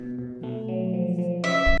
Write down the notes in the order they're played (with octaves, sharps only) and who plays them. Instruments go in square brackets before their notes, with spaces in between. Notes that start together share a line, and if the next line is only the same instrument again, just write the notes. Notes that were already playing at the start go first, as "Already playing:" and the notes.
Already playing: [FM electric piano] B2
B2
A3
F#3
F3
F3
[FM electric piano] C#3 [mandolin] E5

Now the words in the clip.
Mm.